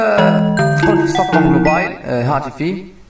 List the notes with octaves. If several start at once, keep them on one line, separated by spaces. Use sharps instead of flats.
E3 G#3 D#5
D3 G6
E4 F4
F#5
F3 D#4 E4
B6 D#7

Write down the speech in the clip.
قمت تصفح الموبايل آه، هاتفي